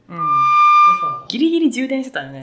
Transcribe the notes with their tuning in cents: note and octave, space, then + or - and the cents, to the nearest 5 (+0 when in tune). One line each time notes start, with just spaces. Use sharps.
D6 +30